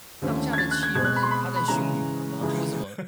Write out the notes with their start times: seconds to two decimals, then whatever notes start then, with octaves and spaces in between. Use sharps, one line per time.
0.22 D#2 D3 F3 A3 C#4
0.53 G#6
0.58 A6
0.71 F#6
0.83 G#6
0.95 B2 G#3 C4 G#6
1.04 F#6
1.16 B5
1.23 C6
1.31 B5
1.56 B5
1.68 C#3 E3 G#3 C#4 A#5
2.41 F2 C#3 E3 G#3